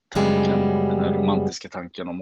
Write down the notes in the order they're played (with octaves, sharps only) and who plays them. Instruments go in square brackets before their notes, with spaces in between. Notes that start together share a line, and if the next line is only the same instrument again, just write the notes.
[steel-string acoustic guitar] F#2 C#3 G3 G#3 B3